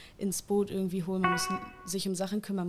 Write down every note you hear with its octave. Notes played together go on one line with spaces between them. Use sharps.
F#4
B4
F#4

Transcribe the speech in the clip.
ins Boot irgendwie holen. Man muss sich um Sachen kümmern.